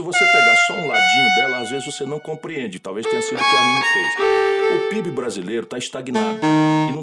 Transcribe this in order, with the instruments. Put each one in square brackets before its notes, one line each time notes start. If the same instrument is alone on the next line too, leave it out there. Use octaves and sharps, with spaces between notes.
[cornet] F5
F#5
[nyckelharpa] A4
G#5 C#6
A#5
G4 A4
A4
[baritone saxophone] A3
D#3